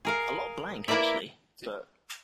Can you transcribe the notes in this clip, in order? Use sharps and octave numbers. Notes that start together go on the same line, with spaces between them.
G#4 A#4 F5
A#3 E4 A#4 B4 D5 E5